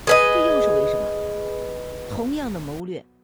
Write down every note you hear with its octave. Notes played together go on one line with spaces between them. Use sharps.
G#4 B4 D#5